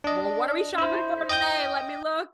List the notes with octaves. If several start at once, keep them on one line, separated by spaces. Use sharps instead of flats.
D4 D#5
E4 C5
D#5 G5 D#6 G6